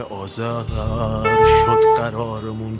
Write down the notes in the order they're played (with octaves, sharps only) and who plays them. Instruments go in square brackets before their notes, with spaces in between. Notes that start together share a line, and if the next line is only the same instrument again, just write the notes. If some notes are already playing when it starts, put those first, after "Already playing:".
[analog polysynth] A4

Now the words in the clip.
آذر شد قرارمون